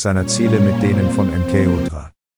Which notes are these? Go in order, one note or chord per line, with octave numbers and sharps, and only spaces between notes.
A#2 G3 A#3 C#4 C#5
C4 C5
C3 F3 A#3